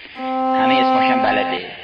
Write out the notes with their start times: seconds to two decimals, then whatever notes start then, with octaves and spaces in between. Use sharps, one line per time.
0.21 C4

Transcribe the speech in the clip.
همه اسماش هم بلده.